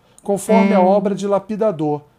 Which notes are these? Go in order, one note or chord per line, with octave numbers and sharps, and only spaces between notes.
G3